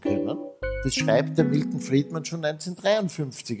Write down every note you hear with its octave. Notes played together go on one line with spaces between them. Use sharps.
D4 E4 G4 B4 C#5
G1 C5 F#6 C#7
D#3 C4
F#3 A3 B3 G#4